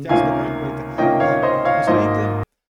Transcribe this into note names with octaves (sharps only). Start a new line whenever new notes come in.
C#2 C3 D#3 A#3 C#4 F5 G#5
C#2 C3 D#3 A#3 C#4 D#5 G5
C#5 F5
C5 D#5
C#5 F5
G#1 G#2 D#3 A#3 C5 D#5